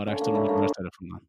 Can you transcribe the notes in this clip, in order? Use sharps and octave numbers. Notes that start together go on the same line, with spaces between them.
D3 C#4
A#3
G3 A3
A#3
D4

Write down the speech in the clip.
araştırmacılar tarafından.